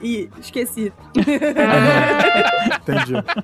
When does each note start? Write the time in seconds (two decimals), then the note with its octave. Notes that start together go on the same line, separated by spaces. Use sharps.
1.58 A3
1.87 D4
2.23 F5